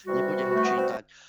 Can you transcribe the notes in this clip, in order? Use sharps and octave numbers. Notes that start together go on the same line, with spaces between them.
C3 E3 G3 F#4
A3
B3
C4